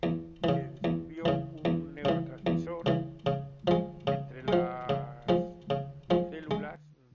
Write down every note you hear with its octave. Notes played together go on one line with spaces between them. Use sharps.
E2
C#3 E3
E2
C#3 E3
E2
C#3 E3
E2
C#3 E3
C#3
F3 G#3
C#3
F3 G#3
C#3
F3 G#3
C#3
F3 G#3
G#3